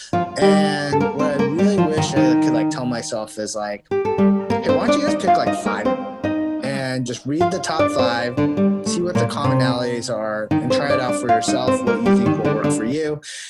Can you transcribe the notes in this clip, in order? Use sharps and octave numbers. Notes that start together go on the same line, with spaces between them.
F3 F4
G3 G4
A4
A#3 A#4
C4 C5
A#3 A#4
G3 G4
F3 F4
D#3 D#4
D#3 D#4
G4
A4
G3 G4
A#3 A#4
C4 C5
D4 D5
D#4 D#5
F4 F5
D#4 D#5
A#3 A#4
C4 C5
D#4 D#5
F4 F5
D4 D5
C4 C5
D3 D4
G3
A3
A#2 A#3
C3 C4
D#3 D#4
C4 C5
D4 D5
D4 D5
F4 F5
D#4 D#5
C4 C5
A#3 A#4
G3 G4
D#3 D#4
D3 D4
D3 D4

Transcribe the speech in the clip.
and what i really wish i could like tell myself is like hey why don't you just pick like five of them Mhm. and just read the top five see what the commonalities are and try it out for yourself what you think will work for you.